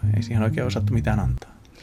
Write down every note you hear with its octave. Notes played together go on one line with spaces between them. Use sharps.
G#2
A#3
G#2
D#3
G2
G#2
D2
C2
B1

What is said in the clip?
ei siihen oikein osattu mitään antaa.